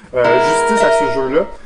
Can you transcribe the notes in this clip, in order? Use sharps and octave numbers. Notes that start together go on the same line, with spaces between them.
G#3 B3 E4 A#4
D#5 E5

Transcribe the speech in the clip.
euh, justice à ce jeu-là.